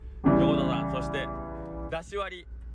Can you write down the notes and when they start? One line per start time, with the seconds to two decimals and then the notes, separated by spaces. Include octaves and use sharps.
0.24 E2 C#3 E3 G3